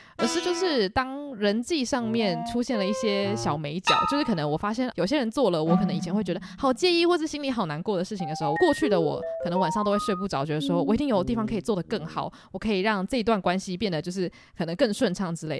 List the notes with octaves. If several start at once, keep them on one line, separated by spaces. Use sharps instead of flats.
B3 E4
B2
A#3
C5
A#2
A5 A#5 D#6 E6
F3 F#3 G#3 F#5 D6
G5
G#5
A#6
G#4
B4
E5
C5
A#5
C6
D#6
C#4
C3
D#2